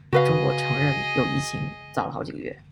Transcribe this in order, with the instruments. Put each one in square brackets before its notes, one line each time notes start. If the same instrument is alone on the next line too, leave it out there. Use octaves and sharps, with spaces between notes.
[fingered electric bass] C#3 [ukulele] F#4 B4 F5 [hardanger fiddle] G#4 D#5